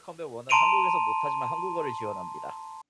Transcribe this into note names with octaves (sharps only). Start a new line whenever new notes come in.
A5 A#5 C6 D7 D#7 F7